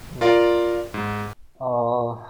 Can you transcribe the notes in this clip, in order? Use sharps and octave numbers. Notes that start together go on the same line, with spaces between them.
F4 A#4 D5 F5
G#2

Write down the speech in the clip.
Hmm. A